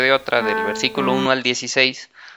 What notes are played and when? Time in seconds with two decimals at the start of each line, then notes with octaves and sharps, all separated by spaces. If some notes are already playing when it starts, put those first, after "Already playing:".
0.39 A3
0.96 G3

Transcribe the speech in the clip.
de otra del versículo 1 al 16